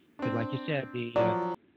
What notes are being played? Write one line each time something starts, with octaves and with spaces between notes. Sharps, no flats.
C4 D4
F3 F#3 D5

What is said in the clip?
because like you said, the uh,